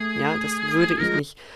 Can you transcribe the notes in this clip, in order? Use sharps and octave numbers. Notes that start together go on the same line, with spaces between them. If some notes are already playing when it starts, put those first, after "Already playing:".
Already playing: A3 G#4
F3 G#3 A#4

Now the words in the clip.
Ja, das würde ich nicht